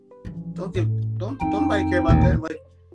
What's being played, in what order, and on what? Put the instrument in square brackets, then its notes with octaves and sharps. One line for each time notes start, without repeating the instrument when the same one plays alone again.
[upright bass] E3 F3
A2
[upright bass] F2 D#3 [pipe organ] C4 D#4 G5
[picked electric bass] A1 D#2 [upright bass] A#2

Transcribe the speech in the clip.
don't give, don't, don't nobody care about that. Like,